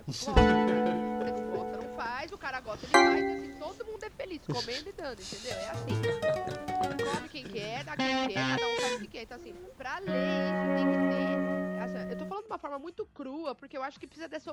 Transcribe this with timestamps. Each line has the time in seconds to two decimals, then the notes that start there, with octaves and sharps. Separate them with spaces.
0.36 A3 D4 A4 B4 F#5
2.94 C#4 F4 G4 G5 B6 C7
5.51 E5
5.74 A#2
5.90 A2
6.03 A#4
6.22 D#5
6.36 F#4
6.51 D4
6.68 F#4
6.83 C#4
6.99 A#4
7.13 B3
8.00 C4
8.36 C3
8.58 A#4
8.79 B4
10.08 F#3 C#4 D#5